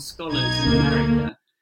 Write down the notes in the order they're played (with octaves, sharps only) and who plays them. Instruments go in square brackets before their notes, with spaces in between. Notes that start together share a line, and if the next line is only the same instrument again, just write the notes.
[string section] B1 D#4 G#6
[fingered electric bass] D2 [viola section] A3 A#3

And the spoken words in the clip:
scholars in America.